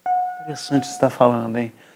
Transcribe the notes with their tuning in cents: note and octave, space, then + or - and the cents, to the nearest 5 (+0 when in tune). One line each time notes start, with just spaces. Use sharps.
F#5 -25